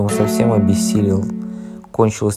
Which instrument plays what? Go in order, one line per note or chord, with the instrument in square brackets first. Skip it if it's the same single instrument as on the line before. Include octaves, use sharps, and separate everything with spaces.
[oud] F#3 A3